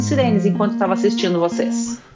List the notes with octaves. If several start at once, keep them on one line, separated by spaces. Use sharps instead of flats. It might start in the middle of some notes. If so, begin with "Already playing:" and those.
Already playing: G#2
F3
A#3
A#3
F4
A#3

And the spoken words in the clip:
sirenes enquanto eu estava assistindo vocês.